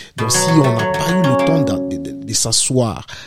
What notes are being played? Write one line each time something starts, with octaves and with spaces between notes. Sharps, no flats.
B2
F#3
F#3
A3
F#3
F#3
F#3
C#4
A#3